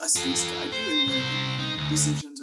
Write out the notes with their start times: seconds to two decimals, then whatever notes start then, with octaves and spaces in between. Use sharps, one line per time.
0.16 F4 A4
0.72 C5
1.07 C2 C5
1.59 D#4
1.78 D2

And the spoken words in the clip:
a space guide you in the in the decisions